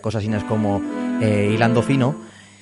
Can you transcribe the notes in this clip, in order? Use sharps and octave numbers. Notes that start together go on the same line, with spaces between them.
G#3 B3 D4
G#3 B3 E4
F3 A3 E4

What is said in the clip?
cosas inas como eh, hilando fino,